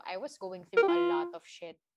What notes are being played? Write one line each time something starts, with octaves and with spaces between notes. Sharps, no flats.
A#4
G4
F4